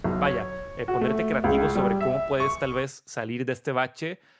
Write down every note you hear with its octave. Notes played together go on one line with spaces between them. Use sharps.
B1
C#5
F#4
A3
C#2
G3
E5
C#6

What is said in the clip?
Vaya, eh, ponerte creativo sobre cómo puedes tal vez salir de este bache